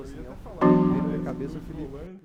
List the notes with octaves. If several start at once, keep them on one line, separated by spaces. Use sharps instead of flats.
E3 F#3 B3 D4 F#4